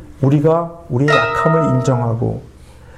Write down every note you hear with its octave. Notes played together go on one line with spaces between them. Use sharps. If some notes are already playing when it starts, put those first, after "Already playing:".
A#4 E5 D#6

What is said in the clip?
우리가 우리의 약함을 인정하고